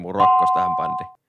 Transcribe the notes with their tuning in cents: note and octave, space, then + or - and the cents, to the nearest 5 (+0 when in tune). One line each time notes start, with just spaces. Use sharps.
F#5 +5 C6 -10